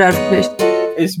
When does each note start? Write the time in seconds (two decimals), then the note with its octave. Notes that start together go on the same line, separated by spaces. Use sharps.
0.11 G#3 B3 D#4 C#5
0.59 F4 F#4 A4 C#5 D#5 F#5